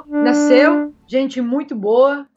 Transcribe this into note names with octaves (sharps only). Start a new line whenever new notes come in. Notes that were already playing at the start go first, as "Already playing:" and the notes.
D4